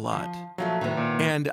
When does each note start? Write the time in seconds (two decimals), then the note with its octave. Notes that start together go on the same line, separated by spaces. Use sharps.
0.12 F3
0.58 A#2 F3 F#3 A3
0.81 A2 C3 D#3 B3
0.97 A#2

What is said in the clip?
lot. And